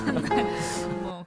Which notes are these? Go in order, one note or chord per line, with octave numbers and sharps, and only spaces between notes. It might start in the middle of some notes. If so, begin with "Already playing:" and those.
Already playing: A2 F3
F3 G#4
F3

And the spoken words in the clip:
네. 뭐